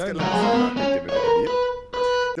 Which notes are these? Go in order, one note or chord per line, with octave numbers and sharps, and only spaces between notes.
F#3
G#3
A#3
B3
C#4
C#5
B4
A#4
B4
B4